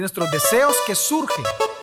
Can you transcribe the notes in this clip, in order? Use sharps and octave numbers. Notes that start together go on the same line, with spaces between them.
E5
D5
C#5 E5
B4 D5
B4 D5
C#5 E5
A4 C#5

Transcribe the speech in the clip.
nuestros deseos que surgen